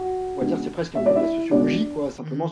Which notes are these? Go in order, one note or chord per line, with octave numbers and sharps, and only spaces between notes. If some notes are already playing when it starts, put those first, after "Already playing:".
Already playing: F#4 F#5
C#3 G#3 B3 D4
B2 G#3 B3 E5
D5
E4 E5
B2 G#3 B3 D4 D5